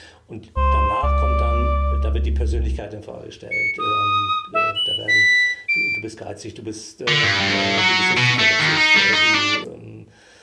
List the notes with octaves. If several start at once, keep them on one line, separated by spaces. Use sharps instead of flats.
C#2 C5
C#2 D5
C2
C#7
D#6
E5
F#7
B6
D7
D3
G2
G2
F#3
B2
A3
D#2
D#4
G3
D#4
D4